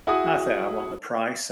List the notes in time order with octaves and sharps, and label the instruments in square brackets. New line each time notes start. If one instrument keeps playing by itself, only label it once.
[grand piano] E4 F#4 G#4 F#5 D#6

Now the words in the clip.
I think I want the price.